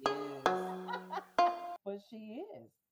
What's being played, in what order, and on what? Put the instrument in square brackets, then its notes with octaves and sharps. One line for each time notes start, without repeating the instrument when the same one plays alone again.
[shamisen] G#4
F#3
F4